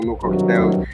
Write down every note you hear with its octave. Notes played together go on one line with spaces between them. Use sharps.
G2 C3 D#3 E3 F#3